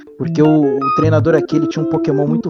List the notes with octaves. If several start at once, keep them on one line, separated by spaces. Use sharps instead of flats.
E3
F5
G#4
D#6
A2
F4
E4
E4
G4
A#3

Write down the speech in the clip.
Porque o, o treinador aqui, ele tinha um Pokémon muito